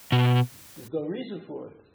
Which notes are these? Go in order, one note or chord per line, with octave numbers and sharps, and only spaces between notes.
B2